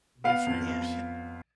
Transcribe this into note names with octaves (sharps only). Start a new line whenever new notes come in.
B3 F5
F2